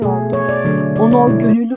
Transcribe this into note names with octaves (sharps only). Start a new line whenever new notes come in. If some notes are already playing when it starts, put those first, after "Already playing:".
B2 A3 G#4
C#5
D5
D3 F#3 A3
D5
C#5
B2 A3 E4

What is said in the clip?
oldu. Onu o gönüllü